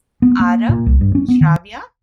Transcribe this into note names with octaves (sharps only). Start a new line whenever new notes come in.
B3
A#3
A#2
C2
G2
C#4
B3
D#3